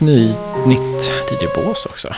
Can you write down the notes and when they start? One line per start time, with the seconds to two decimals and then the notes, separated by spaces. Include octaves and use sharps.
0.18 F3 G#3
0.54 C3 G4 A#5
0.94 C#5
1.40 C5